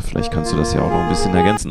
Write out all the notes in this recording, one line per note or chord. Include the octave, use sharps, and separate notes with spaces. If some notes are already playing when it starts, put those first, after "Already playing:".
A#3
A#3
F4
A#3
F4
G#4
A#3
G#4
G#4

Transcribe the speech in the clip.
Vielleicht kannst du das ja auch noch ein bisschen ergänzen.